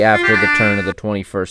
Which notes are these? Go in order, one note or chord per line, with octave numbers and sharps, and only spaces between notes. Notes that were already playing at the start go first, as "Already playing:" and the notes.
F4
G4
D4